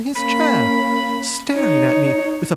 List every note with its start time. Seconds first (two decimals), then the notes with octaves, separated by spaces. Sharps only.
0.15 A#3 C#4 B5
1.56 D#4 C#5